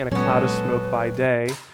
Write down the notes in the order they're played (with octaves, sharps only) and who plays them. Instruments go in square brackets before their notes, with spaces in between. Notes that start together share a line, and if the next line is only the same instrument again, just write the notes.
[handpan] A#2 F#3 C#5 [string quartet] G#3 A4 [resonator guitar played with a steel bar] B3 C#4 [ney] B4